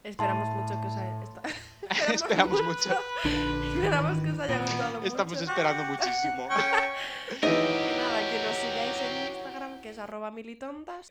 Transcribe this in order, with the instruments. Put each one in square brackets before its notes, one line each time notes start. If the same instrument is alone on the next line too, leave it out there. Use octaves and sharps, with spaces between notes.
[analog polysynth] A2 [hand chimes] E5 A5 C6
[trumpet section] B4
[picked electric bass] A#1 D3 D4
G#1 D#3 E3
[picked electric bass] A#2 [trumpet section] B3
[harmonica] F#4 G4
F#5
C#4 G5 C#6
[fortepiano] E3 D#4 [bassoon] F#3 [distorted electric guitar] G4 A#4 [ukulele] D#5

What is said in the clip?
esperamos mucho que os haya... Esperamos mucho. Esperamos que os haya gustado Estamos mucho. esperando muchísimo. Que nada, que nos sigáis en Instagram, que es arroba militontas.